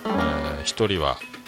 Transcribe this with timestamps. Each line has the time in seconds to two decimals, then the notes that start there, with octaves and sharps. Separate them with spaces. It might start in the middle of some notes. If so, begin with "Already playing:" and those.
0.05 A3
0.09 G3
0.14 C#4
0.18 A#3